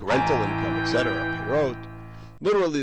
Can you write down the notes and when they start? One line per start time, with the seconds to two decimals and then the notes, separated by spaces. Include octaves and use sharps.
0.10 A1 E3 G5 G#5 A#5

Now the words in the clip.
rental income, etc. Perot, literally